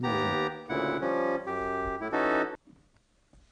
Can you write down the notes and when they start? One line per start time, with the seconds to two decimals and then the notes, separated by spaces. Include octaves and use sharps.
0.03 D#2 B3 G4 A#5
0.69 D2 A#2 C#3 E4 F#5
1.01 F3 G3 C#4
1.46 F#2 G4
2.01 A2 E4
2.12 E3 C#4 D#4 F#4 A4